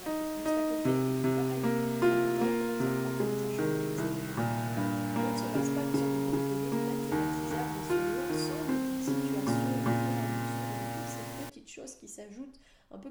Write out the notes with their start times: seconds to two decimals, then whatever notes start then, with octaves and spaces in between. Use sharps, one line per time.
0.06 D#4
0.45 D#4
0.85 C3
1.24 C3
1.63 A#3
2.02 F4
2.41 A#3
2.80 C3
3.20 G#3
3.58 D#3
3.98 C2
4.37 A#2
4.77 G2
5.16 A#3
5.55 C#3
5.94 C#3
6.33 C#3
6.72 A#3
7.12 D#2
7.51 D#2
7.90 F4
8.30 D#3
8.69 C4
9.07 C#3
9.47 A#2
9.86 A#2